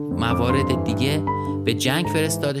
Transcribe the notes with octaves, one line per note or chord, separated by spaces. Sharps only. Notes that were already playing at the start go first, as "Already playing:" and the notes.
Already playing: D3
F2
F2 D6
G2 C6
E3
G2
G2
D3 B5
G2
D3
D3
G#2 A#5
E3